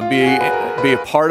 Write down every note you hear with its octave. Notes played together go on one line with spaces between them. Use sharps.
F4
G#4
F#4
B4
A#4
B4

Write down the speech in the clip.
be, be a part